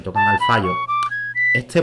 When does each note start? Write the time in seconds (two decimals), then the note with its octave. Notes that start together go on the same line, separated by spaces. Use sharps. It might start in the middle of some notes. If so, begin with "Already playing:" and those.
0.15 A5
0.40 B5
0.63 C#6
0.88 D6
1.10 G#6
1.35 B6